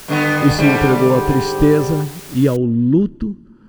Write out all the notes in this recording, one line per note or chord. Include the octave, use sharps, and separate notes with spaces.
G2 D3 B3
G#2 D3 G3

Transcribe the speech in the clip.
e se entregou à tristeza e ao luto